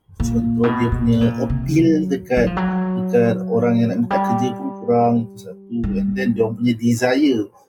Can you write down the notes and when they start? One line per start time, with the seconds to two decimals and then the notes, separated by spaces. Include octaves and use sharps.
0.20 A#2
0.63 B2
0.92 B2
1.21 A#2
1.50 C3
1.79 F#3
2.37 F#3
2.47 F3
2.57 F#3
4.10 G3
5.83 G3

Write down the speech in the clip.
contoh dia punya appeal dekat dekat orang yang nak minta kerja pun kurang itu satu. And then dia punya desire